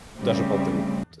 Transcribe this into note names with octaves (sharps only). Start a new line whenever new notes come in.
C#3 G3 A3 C4